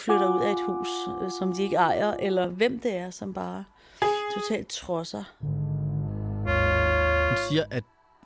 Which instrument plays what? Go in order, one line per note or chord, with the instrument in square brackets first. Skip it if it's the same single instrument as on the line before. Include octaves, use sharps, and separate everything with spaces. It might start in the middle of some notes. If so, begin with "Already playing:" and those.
[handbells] F4 F#5 G#5 D6
[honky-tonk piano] G#4
[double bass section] G#1 [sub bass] D3
[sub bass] D#2 [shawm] F4 [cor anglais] C#5